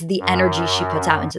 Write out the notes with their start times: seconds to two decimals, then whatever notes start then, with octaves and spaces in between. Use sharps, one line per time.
0.20 F#2